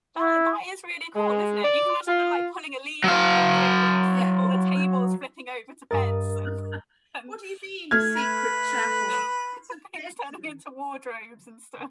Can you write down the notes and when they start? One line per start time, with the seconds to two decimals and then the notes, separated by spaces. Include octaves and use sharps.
0.18 E4
1.16 G#3
1.64 D5
2.08 F4
3.04 F#3 F5
5.91 G2 A#4 D#5 A6
7.91 A3 F6 G#6
8.17 B4